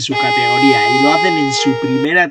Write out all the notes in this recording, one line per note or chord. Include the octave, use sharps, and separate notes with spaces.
G#4
A#4